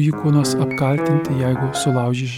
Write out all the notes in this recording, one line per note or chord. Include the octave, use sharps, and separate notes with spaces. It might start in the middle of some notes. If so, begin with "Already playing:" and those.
G#2
C3
C#7
E3
F2
C#2
F5